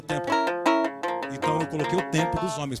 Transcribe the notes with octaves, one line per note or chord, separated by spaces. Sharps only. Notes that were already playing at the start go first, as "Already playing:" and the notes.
F3
C#4 E4 A#4
F3
C#4 E4 A#4
C#3
F3 A#3
C#3
F3 A#3
C#3
F3 A#3
C#3
F3 A#3
A3